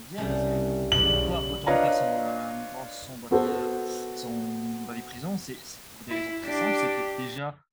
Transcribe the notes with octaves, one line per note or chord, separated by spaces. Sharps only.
C2 C#3 G3 A3
B1 E2 C#3 D4 B4 F#7
D4 F4 B4 C#5 D#5 A#5
B3 F#4 A4 C5
E4
D4 G4